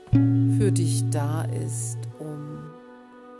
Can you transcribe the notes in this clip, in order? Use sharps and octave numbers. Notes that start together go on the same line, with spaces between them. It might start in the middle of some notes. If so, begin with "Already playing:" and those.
A#2 C#4